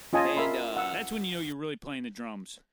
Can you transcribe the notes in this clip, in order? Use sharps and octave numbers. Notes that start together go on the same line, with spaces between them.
C#4 F4 D#5 G#5 A5
A#4 E5 B5 C6
F#5 E6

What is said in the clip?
and uh, That's when you know you're really playing the drums.